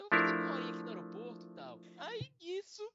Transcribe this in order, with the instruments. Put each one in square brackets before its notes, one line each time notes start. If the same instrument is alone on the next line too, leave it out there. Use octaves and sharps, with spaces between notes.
[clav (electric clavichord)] F3 A3 D4 E4 A#4